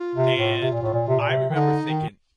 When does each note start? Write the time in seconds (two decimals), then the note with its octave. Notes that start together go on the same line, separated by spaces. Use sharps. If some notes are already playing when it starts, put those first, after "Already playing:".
Already playing: F4
0.15 C3
0.38 A2
0.62 C3
0.72 A#2
0.82 A2
0.94 A#2
1.08 C3
1.19 A#2
1.29 C3
1.50 D#3
1.55 D3 D#4
1.86 D#3